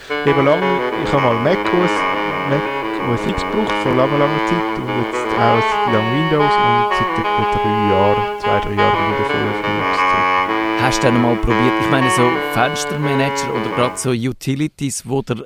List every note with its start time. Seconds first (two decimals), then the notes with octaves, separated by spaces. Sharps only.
0.10 D3
0.27 E3
0.44 D3
0.61 C#3
0.79 B2
0.92 A2
1.04 G#2
1.16 F#2
1.30 F#2
1.46 G#2
1.64 A2
1.80 G#2
1.97 F#2
2.14 G#2
2.31 F#2
2.49 G#2
2.66 C#3
2.83 A2
2.99 F#2
3.17 G#2
3.34 F#2
3.50 G#2
3.68 G#2
3.85 A2
4.87 G#2
5.00 A2
5.13 B2
5.24 A2
5.38 G#3
5.54 A3
5.72 G#3
5.88 F#3
6.40 G#3
6.91 F#3
7.08 E3
7.24 G#3
7.42 G#3
8.44 G#3
8.78 G#3
8.95 E3
9.11 C#3
9.29 D3
9.46 G#2
9.63 G#2
9.80 F#2
9.97 F#2
10.48 A2
11.49 A2
12.01 F#3
12.18 E3
12.35 D3
13.02 C#3
13.54 A2
13.72 F#2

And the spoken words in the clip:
eben lange, ich habe mal Mac OS, Mac OS X gebraucht, vor langer, langer Zeit und jetzt auch seit lang Windows und seit etwa drei Jahren, zwei, drei Jahren bin ich wieder voll auf Linux zurück. Hast du dann mal probiert, ich meine so Fenstermanager oder gerade so Utilities, die dir